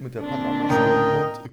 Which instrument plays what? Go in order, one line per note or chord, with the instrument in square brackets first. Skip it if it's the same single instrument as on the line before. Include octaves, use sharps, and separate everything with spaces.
[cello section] A#2 C4 D4
[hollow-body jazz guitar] D2 A2 C#3 [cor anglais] A#4 [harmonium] D#5 G5